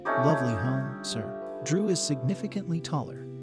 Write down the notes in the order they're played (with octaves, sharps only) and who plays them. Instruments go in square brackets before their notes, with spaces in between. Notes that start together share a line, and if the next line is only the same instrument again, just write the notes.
[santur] A3 C#4 D#4 G4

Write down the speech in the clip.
Lovely home, sir. Drew is significantly taller